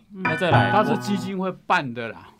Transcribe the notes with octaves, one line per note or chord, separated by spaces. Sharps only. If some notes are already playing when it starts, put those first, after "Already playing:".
F#6 A6 D7
B2 G#5 F#6